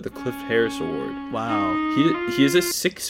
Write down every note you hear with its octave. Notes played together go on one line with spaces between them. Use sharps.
C#4
D#4
F4